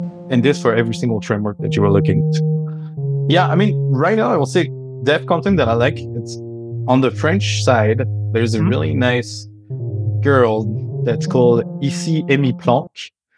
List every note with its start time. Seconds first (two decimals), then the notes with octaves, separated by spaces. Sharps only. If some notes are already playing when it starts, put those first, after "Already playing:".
Already playing: F3
1.59 D#3
2.97 C#3
4.35 C3
5.48 F2
5.57 F#2
5.66 G#2
5.74 A#2
7.11 G#2
9.70 C3
9.79 A#2
9.89 G#2
10.58 A#2
10.75 C3
10.92 C#3
11.09 D#3
11.27 F#3
11.35 F3
11.43 D#3
11.50 F3
12.65 F3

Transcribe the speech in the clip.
and this for every single framework that you were looking. Yeah, I mean, right now I will say dev content that I like. It's on the French side. There's a mm-hmm. really nice girl that's called Ici Amy Planck.